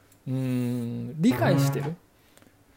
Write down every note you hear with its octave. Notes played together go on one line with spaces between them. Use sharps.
B2
A#2
C#3